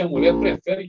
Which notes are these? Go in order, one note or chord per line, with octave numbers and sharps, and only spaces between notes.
A#1